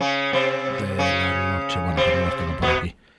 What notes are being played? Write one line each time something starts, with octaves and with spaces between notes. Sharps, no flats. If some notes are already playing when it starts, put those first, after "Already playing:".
C#3 C#4
C3 C4
C#3 C#4
C3 C4
B2 B3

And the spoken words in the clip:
De la noche, bueno, pues no los tengo por aquí.